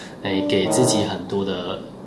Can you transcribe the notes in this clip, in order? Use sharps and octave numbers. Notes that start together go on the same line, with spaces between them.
D4
A2 D#3